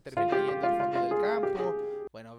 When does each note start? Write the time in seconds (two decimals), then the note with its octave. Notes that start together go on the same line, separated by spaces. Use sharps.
0.17 F4
0.32 G4
0.48 G4
0.63 F4
0.80 F4
0.95 F4
1.11 G#4
1.43 G4
1.59 G#4